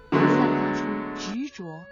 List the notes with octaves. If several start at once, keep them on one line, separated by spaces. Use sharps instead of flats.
D3 F#3 G#3 A3 B3